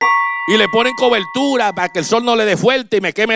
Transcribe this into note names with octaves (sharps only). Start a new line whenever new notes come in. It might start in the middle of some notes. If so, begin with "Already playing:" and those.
A#5 C#6 D6 B6